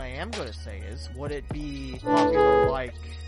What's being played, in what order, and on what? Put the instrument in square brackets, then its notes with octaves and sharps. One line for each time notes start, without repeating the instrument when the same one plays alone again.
[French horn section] A2 B4 [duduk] D4
[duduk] G#4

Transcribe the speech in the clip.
I am going to say is, would it be popular like